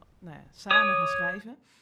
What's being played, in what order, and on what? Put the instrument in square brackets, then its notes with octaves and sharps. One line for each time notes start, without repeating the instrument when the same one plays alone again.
[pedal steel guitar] C#5 D6 D#6